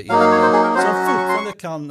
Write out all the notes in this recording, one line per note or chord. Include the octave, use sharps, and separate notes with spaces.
F#3 A#3 D#4 F5
F5
C#5
C5
G#4
A#4
F#3 C#4 F#4 C5
D#5
C#6
C#6
C6
C#6